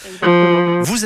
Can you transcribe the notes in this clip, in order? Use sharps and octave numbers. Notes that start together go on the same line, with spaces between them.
F3